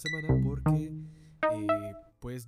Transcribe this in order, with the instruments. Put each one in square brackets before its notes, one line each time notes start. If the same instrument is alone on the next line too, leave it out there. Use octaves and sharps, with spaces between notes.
[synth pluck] B6
C2
D#3
D#4
E5